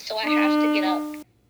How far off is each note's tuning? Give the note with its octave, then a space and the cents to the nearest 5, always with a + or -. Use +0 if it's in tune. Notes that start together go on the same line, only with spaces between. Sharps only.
D4 +40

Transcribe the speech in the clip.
So I have to get up